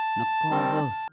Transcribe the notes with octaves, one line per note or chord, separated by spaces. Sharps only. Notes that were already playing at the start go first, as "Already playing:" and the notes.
Already playing: A5
D#3 G3 C4